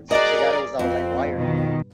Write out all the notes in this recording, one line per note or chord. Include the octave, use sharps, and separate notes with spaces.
F#4 G#4 A#4 D5 D#5
F2 C4
B2 D#3